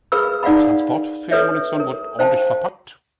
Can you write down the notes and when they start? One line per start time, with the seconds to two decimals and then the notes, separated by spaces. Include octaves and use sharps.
0.12 G#4 A#4 B4 F5 B5 E6
0.43 D#4 D5 F5 F#5 B5
1.31 A4 B4 C#5 E5
1.80 A#4
2.19 C5 F5 G5 A5